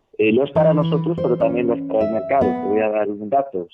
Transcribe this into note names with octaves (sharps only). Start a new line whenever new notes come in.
E3
C5
C#4
E5
B3